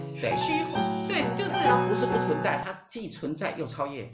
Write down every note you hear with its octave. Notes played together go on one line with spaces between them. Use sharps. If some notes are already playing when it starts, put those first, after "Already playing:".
Already playing: C#3 E3
B2 F#3 G#5
A5
G#5
A2 F#3 G5
B2 F#3
G5
B2 F#3 G#5
B2 F#3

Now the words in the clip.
对虚幻，对，就是它不是不存在，它既存在又超越。